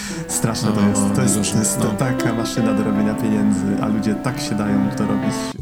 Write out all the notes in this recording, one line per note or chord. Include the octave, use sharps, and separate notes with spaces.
E3
E2
E2
G3
C4
D3
E4
G3
G3
G3
C4
E4
E4
C4
D3
A3
C3
C3
D3
C4
D3
E4
D3
D3
C3
C3
C3
A3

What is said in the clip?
Straszne to jest. To jest, to jest no. taka maszyna do robienia pieniędzy, a ludzie tak się dają to robić.